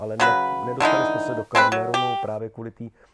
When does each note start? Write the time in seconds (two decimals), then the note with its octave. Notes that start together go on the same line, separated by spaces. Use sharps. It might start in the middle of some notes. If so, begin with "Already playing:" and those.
0.20 C#3 F#3 B4
0.80 D3 E3 G#3 D#4
1.55 G#3 C4 G#4 B4
1.72 F#3
1.94 G4